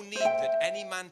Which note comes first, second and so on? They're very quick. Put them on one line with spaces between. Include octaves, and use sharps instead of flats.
C5 E5 G5